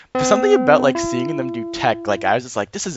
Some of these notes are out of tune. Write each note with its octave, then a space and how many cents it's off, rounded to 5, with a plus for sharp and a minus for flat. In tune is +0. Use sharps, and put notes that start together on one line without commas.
C4 -40
E4 +40